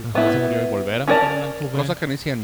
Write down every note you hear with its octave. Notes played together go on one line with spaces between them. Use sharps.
B3 E4
C#4 D#4 A#4 D5 A5